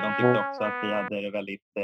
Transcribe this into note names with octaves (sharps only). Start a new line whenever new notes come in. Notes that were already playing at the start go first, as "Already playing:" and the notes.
Already playing: C#4
B2
B3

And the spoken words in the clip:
De tyckte också att vi hade det väldigt